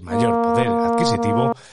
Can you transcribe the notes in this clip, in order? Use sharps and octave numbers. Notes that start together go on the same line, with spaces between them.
A#3
A#3
A#3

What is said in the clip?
mayor poder adquisitivo,